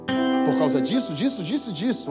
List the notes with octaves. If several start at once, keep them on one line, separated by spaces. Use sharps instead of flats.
C4